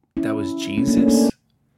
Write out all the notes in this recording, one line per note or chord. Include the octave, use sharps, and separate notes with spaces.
C#4 E4
A3 C#4
A#3 D4
A3 C#4
A#3 D4